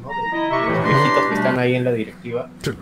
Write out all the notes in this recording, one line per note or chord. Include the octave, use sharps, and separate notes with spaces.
A#5
E4 D#5
C3 E5 C#6
A2 E3
D4 G4 B4 D5 A#5 C6
B2 G3 A3 D4